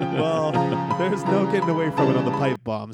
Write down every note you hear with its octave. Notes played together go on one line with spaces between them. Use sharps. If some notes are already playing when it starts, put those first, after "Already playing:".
Already playing: C#3 F3 G5
C#3 F3 A#5
B5
C#3 E3 G3 A#5
B5
C#3 E3 G3 A5
B5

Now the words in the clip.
well, there's no getting away from it on the pipe bomb.